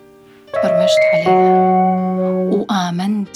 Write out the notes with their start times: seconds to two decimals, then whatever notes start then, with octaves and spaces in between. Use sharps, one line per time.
0.54 C#5 D#5 E5
0.97 C7 C#7
1.26 F#3 F#4 F#5
2.17 C#5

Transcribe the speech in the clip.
تبرمجت عليها وآمنت